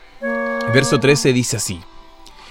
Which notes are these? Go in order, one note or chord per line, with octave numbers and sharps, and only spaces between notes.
A#3 C#5